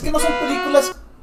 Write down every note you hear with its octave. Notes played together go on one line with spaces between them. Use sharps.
B4 F5
F#4